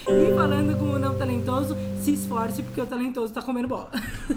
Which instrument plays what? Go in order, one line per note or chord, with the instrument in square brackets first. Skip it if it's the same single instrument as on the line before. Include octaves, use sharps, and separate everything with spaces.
[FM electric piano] G2 B2 G3 C5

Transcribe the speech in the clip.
e falando com o não talentoso, se esforce porque o talentoso tá comendo bola.